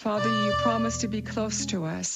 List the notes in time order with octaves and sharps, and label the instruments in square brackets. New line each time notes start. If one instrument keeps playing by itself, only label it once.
[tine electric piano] B2 [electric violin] D5
[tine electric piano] E2
E2
G#3
C#4